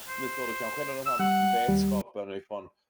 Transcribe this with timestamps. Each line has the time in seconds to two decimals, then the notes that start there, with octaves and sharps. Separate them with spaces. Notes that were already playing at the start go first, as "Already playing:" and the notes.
0.08 C5
1.06 E6
1.19 G3 F#5
1.68 D#2 G3